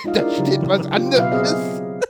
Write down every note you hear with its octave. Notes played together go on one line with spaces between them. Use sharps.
G#3 D#4 F4 D#5 F5
D4 E4 F4 A#4 D5
C#3 F#3 G4
F4 G4
B2 F#3 B4 E5 F5
C4 G#4 D#5 F5